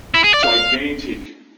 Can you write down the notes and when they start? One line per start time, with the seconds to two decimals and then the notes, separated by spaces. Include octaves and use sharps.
0.14 E4
0.24 G#4
0.34 D5
0.44 F5